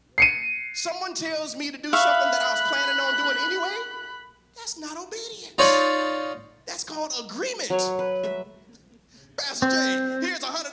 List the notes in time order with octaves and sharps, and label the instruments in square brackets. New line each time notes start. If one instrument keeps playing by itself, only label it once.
[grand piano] C7 C#7 D#7
[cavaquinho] E5 F5 C#6 [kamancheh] B5 F#6
[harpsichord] D#4 F4 C#5 D5
[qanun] F#3 C#5
B4
E5
[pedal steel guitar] C4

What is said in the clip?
Someone tells me to do something that I was planning on doing anyway, That's not obedience. That's called agreement. Pastor Jay, here's a $100.